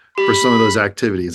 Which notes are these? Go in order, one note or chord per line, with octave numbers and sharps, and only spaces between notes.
G4 B5